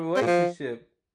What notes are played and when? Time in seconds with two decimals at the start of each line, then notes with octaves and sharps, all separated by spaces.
0.16 C4
0.22 A#2
0.27 F3